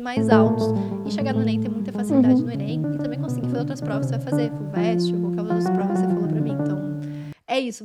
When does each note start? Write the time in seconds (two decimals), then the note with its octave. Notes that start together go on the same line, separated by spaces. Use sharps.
0.17 A2 A3
0.31 A2 A3
0.46 A#2 A#3
0.61 A2 A3
0.76 G3
0.92 G3
1.06 G#3
1.21 A2 A3
1.31 G#3
1.35 A2 A3
1.66 G#3
1.80 G3
1.95 G#3
2.10 A2 A3
2.17 B3
2.25 A#2 A#3
2.39 B2 B3
2.54 C#3 C#4
2.69 D#3 D#4
2.84 D3 D4
2.99 D3 D4
3.13 C#3 C#4
3.28 B2 B3
3.43 B2 B3
3.53 C#4
3.58 D3 D4
3.82 D3 D4
3.93 C#3 C#4
4.02 C3 C4
4.32 D3 D4
4.76 F3 F4
5.50 F3 F4
5.66 F#3 F#4
5.81 G3 G4
5.90 F4
5.96 F#3 F#4
6.10 F3 F4
6.24 D#3 D#4
6.40 D3 D4
6.49 C#3 C#4
6.59 D3 D4